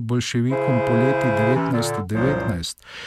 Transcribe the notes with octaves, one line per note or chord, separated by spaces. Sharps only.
C#3 E4 G#4 C5
C3 E3 C#4
A#2 D3
C2 F#2 A#2 F3 F#3 C5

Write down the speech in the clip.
bolševikom poleti 1919,